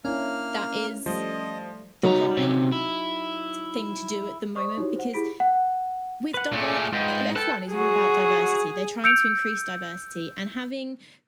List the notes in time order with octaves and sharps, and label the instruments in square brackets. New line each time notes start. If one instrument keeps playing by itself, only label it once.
[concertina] A#3 F6 [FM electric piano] C#4 [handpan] D4 E4
[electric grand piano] F3 [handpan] G3 A3 [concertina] D#5
[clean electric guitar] C#3 B3 A#5 [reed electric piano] F#3 D#4
[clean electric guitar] C3 C4 C#4
E4
[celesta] C5 D5 D#5 C#6 D#6
D#4 E4 F#4 G4 C#5
C5 F#5
E4 G4 G#4 B5 B6 D7
F#5
[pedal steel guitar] B4 F#5
[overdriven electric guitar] A#2 A3 [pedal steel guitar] G#4 D5
[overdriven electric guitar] G#2 [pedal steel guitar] F4 B4 G5
[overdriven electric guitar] A4 [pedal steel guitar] B4 G5 A5
[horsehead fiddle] F#3 F#4 [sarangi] G#4
[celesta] E6 G6 C#7 D7 F7